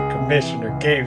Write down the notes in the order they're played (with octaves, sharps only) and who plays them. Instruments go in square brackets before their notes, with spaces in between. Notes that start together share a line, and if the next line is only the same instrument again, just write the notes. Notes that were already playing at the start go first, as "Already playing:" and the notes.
Already playing: [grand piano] C#2 G#4
C3
E3
C#2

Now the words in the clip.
commissioner, Gabe